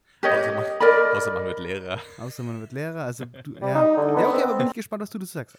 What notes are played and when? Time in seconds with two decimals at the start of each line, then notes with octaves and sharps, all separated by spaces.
0.23 G4 C#5 D#5
0.80 A#4 D5 D#5 B5
3.62 G3
3.75 D#4
3.97 D3
4.16 B3
4.32 C4